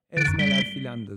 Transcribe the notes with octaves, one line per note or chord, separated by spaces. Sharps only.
D3
F#2
G3